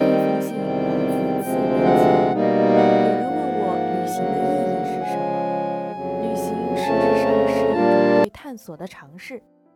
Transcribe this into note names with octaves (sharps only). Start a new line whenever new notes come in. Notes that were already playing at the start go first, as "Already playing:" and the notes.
Already playing: D#3 G3 C4 D#4 G5
E2 C3 D#3 G3 C4
D2 C3 F3 G#3 C4 G5
F#5
B2 G3 A#3 D#4
F#5
G#2 F3 A#3
D2 C#3 F#3 A#3
C#3 F3 G#3 G#5
F2 C#3 F#3
F2 C#3 F3 A3 C#4 A5
A#5
A#2 G3 A#3 D4 F4 A5